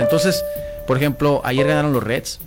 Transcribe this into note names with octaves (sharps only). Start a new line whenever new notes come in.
D5
C5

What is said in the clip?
Entonces, por ejemplo, ayer ganaron los Reds.